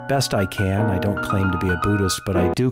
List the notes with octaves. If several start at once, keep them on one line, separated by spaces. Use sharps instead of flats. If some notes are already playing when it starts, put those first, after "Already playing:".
Already playing: B2 C#4 F#6
F6
F#6
B2 A#3 D#4
F6
D#6
F6
F#6
D#6
F3 G#3 B3